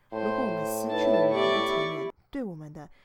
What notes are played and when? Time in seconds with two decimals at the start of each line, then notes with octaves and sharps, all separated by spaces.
0.13 A2 C5 C6
0.90 D#4 E4 B4 C#5 A5
1.32 B3 G4 D5 C#6